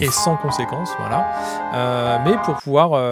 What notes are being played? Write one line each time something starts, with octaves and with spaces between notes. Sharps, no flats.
D6
G#3 G#5 C6
D4
G5 B5
C5
G4
G#3 F5 G#5
D4
C5
G4
G#3 F5 G#5
B3 D6
G#5 C6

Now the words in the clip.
et sans conséquence, voilà. Mais pour pouvoir